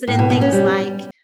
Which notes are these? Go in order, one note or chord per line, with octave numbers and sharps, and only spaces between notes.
A2
B2
B2
C#4
G3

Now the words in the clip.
that in things like